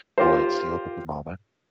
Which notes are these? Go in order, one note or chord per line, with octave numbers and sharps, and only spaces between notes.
F4 G4 A#4 C5